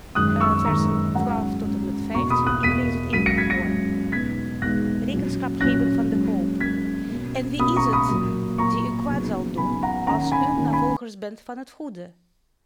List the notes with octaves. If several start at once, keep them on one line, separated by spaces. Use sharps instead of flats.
F#2 D#3 G#3 D#6 F#6
C#6 E6
F#2 D#3 G#3 A#5 C#6
G#2 F#3 C#4 F#5 A#5
G#2 F#3 C#4
E2 B2 A#3 A#5 C#6
B5 D#6
D#6 F#6
E2 B2 A#3 B6 D#7
G#2 F#3 C#4 B6 D#7
A#6 C#7
G#6 B6
A#6 C#7
G#2 F#3 C#4
E2 B2 G#3 B3 D#4 G#6 B6
E2 B2 G#3 B3 D#4 F#6 A#6
A#2 F#3 C#4
A#2 F#3 C#4 F#6 A#6
G#2 F#3 A#3 C#4
G#2 F#3 A#3 C#4 G#6 B6
B2 A#3 C#4
B2 A#3 C#4 B5 D#6
A#5 C#6
B5 D#6
A#2 F#3 A#3
A#2 F#3 A#3 A#5 C#6
C#3 F#3 B3 D#4
C#3 F#3 B3 D#4 G#5 B5
F#5 A#5
D#3 A#3 C#4 F#5 A#5
G#5 B5
D#3 A#3 C#4
G#5 B5